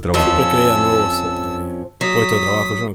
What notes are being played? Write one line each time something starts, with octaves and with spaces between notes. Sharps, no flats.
F2 F3 C#4 A5 E6
F#3 D#6 B6